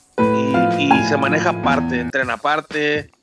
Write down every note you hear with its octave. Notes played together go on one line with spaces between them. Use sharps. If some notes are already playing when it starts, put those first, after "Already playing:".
A2 B4
F3 F5
A2 G#5
F3
E2